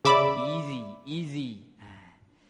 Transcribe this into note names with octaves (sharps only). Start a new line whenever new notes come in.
C#3 D5 E5 B5 D6